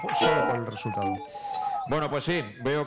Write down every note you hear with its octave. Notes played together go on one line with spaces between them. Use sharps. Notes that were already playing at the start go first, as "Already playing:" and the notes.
A#4 B4 E5 A#5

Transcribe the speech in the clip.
por- solo por el resultado. Bueno, pues sí, veo